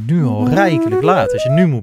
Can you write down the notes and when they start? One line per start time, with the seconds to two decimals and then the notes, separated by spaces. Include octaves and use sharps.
0.20 B3
0.38 B3
0.55 E4
0.91 F#4
1.03 G#4
1.14 C#5
1.26 B4
1.38 D#5
1.50 E5